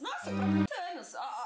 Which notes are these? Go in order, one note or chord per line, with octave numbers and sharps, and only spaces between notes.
G2 G3 D#4 D#5 G5